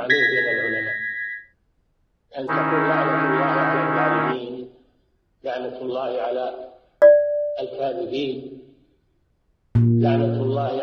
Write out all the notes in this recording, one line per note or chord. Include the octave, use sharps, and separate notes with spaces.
G#6 A#6 B6
D#3 C#4 D#4 E4
D5
A#2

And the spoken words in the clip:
عليه بين العلماء. أن تقول لعنة الله على الظالمين لعنة الله على الكاذبين. لعنة الله